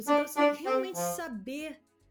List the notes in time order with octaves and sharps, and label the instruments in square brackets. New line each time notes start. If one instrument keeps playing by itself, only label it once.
[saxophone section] D4
D4
C4
F3